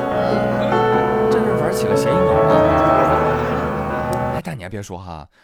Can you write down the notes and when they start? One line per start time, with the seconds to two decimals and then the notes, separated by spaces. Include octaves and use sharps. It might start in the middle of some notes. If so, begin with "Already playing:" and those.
Already playing: B2 G#3 C#4 F#4 A4
0.11 B1
0.31 G#3
0.51 B2
0.71 B2 F#4 A4
0.92 C#2
1.11 A3
1.30 B2
1.51 B2
1.71 A3
1.91 C#3 A4 C#5
2.06 A4 C#5
2.10 E1
2.20 A4 C#5
2.31 D#2
2.36 E4
2.50 E1 D#4
2.65 E4
2.70 D#2
2.80 E4
2.90 D#2 G#4 B4
3.10 B2 A4 C#5
3.31 B2
3.50 C#2
3.70 B2
3.90 B2
4.10 F#3